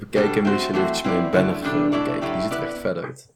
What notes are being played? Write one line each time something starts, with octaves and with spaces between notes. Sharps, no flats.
B2 G3 D4 A4
A3 C4 F#4 C5
E3 A3 C4 F#4 C5
F#3 C4 E4 B4 D5
D3 F#3 A3 E4
C3 G3 D4 A4
B2 A3 E4 A4 D5
A2 F#3 A3 E4 G4
B3 E4 B4 D5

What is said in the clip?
bekijken. En moet je eens eventjes mijn banner eh, bekijken. Die ziet er echt vet uit.